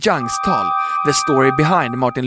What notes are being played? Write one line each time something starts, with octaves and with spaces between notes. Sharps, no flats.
G5 D6 D#6